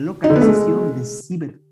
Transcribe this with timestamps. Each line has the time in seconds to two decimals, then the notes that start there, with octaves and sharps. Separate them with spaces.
0.24 D#4
0.30 D3
0.36 B3
0.41 A3
0.47 G#3